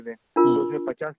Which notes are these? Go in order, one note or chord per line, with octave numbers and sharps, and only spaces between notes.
D4 F4 A#4